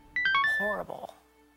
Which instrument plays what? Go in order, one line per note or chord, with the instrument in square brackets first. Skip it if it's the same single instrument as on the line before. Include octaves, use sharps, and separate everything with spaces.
[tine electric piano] B6
G6
C#6
A6